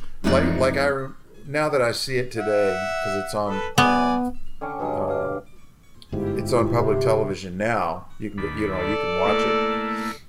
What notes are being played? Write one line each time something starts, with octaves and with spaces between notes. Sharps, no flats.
F2 E3 G#3 D#4 F#4 D5
E5 F#5
A4 B4 B5
B3 D5 G#5
D3 C#4 G5 C#6
G2 D3 F#3 G#3
G2 F5 D6
G1 G#2 E4 F4 G4
C3
D#2 D4 B5
A4 D5
A3 A#3 E4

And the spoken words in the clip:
like like I now that I see it today because it's on. Um, um, it's on public television now. You can go, you know, you can watch it.